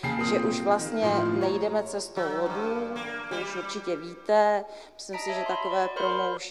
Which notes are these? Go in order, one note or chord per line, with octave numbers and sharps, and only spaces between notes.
D#2 C#3 G#4 G5 A5 C7
A#2 A#3 C4 G5 D#6
D#3 A#3
A1 A2 F3 F4 C6
C#5 A#5
F#3
G2
A#3
G3
D#5 A5 A#5 B6 D7
C#5 E5 A5 B6
B5 C6
D5
A#4 C5 B5 C6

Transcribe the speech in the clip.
že už vlastně nejdeme cestou lodů, to už určitě víte, myslím si, že takové promo už